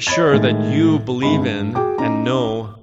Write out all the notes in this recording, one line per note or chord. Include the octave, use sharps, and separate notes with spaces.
C#5 D#5 B5 G#6 A6
A2 D#3 G#3
G1 C3 G#3 B5
G2
F#4 G#4 G5 D6
C#4 D#4 A#5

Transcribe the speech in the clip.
sure that you believe in and know